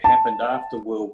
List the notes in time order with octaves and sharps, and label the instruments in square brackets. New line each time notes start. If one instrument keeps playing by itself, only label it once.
[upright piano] A5